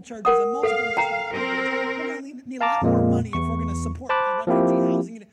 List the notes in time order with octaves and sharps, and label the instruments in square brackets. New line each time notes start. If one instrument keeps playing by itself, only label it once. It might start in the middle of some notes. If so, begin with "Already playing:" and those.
[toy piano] A#4 F#5 D#6
[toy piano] A4 [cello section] F5
[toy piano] G5 A#5
[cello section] C4 A#4
[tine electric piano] F5 A5 A#5 D6
F2 A#2 G#3 A#3
E2 C#6
C5 A5 B5 D6 F#6
F3 A#3 C4 E4 G4